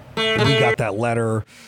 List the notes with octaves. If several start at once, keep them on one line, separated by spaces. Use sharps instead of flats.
A3
G#3
A3